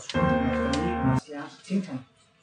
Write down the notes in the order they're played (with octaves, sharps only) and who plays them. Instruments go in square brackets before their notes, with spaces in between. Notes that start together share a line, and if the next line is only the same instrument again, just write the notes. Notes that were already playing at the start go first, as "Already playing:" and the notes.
[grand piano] D#2 C5
A#3
C3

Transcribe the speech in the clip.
skyerne og planeterne og stjerner, så tænkte han,